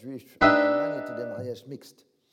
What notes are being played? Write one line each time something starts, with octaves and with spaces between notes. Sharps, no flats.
D4 D#4 G4 B4 D#5 E5